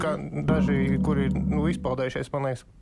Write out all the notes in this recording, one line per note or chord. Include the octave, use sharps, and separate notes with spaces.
D2 F#3 G3 B3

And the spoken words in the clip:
ka, daži kuri ir nu, izpaudējušies, man liekas,